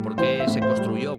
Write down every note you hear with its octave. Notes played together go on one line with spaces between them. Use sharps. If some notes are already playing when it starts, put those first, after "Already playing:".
Already playing: A2 G3
E3 C5
E5
A2
C5
G3